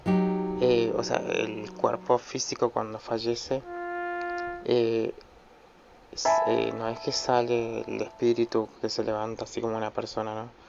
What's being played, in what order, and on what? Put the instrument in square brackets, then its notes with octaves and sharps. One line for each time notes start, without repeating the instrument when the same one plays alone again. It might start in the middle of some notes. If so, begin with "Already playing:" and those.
[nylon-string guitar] F#3 D#4 G4
[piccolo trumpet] F4
[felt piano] E5 G#5 A5 B5